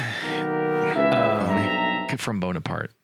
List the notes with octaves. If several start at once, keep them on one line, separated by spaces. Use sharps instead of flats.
B1 D#3 A#3 B3 G4 A#4
C#2 E3 E5
B1 G2 C3 A4 E5 A#5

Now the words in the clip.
um, Boney. from Bonaparte.